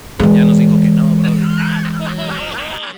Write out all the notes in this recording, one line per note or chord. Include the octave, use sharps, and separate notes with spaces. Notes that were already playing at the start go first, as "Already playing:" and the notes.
E3 G#3